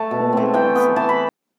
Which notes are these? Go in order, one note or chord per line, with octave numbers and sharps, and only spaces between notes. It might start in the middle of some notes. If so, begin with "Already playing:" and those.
Already playing: A3 A5
B2
A3 C4
E3 G5
B3
E3 A5
B5